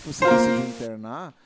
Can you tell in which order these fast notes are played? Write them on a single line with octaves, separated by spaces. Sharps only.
C5 F4 A#4 A#3